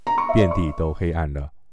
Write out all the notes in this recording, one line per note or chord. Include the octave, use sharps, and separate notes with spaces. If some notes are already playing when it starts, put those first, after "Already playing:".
A#5
C#6
E5
D5
C#6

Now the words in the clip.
遍地都黑暗了，